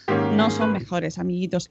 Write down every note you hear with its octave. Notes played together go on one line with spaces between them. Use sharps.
G#2 D#3 A#3 C#4 G4
G#4
B4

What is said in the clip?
no son mejores, amiguitos.